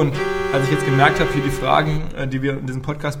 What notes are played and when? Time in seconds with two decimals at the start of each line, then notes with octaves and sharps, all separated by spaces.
0.12 F#3 G4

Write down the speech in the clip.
Und als ich jetzt gemerkt habe, hier die Fragen, äh, die wir in diesem Podcast